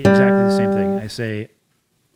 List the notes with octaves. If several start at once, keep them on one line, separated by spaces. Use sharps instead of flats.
G3